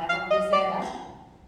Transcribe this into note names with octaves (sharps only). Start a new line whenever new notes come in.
F5
D#5
D5